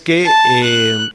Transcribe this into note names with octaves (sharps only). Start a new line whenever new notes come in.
A5
F#6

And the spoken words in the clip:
que, eh,